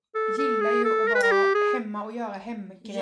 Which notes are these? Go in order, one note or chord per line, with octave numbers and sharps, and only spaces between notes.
A4
A4
G#4
A4
A#4
B4
A#4
G4
G#4